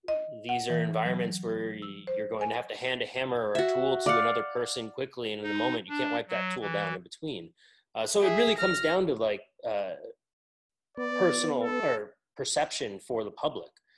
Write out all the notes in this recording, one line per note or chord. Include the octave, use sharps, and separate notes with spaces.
D#5
F#5
E3
F#3
E6
C5
G#5
F#4 E5
D5 F5 F#5
D#4
D4
F#3
E3
G#4 E5
F6 A#6
B3 D5
A4